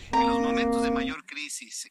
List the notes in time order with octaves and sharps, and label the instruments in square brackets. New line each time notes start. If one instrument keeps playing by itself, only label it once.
[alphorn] A#3 [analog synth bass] C4 [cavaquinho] A#5